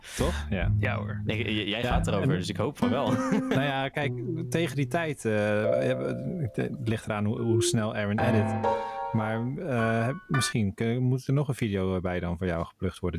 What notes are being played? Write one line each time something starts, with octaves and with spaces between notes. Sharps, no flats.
D2
E2 G#2
G2 E3
B3
C4
B2
B4 C5 D5 E5
F4
G#1 C#2 A2 A3 G5 G6
A4 A#4 C#5 G5 A5 A#5
C#6 F#6
D6 F#6 A6 D7